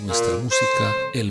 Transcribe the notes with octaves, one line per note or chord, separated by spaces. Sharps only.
A#2
C5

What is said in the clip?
Nuestra Música, El